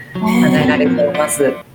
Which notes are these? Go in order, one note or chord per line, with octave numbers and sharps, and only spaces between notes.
F#3
F#2 A#2 B3 C#4 A4
F3 A#3
D5 E5 F#5 C6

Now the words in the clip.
考えられています。